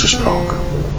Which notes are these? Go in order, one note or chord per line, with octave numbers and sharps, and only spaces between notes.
B3
A#3
F3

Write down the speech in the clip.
gesproken.